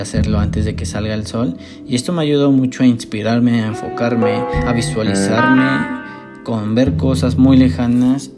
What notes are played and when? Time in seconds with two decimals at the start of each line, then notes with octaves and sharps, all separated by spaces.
0.15 F1 E2 G#3
3.69 F#4
4.22 C4 B4 F5 G#5 C#6
4.53 D3 B3 A#6 B6
5.06 G2
5.38 D#4
5.58 D4
6.86 F2 D#3 F3 G3